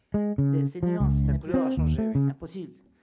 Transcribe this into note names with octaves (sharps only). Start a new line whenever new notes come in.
G#3
C#3
F3
C#2
C4
D#2
A3
C#3